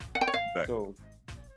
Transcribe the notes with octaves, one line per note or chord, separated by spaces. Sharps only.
F#5
G5
C#5
F5